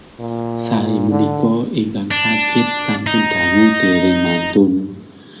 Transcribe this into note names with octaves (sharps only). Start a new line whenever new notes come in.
A#2
D3
D4
D#4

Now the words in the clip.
Sae menika ingkang sakit sampun dangu dereng mantun.